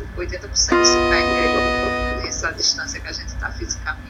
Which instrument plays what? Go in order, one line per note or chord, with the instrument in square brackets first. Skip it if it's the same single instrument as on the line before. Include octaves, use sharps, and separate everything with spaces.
[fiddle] B3 D#5 [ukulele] F4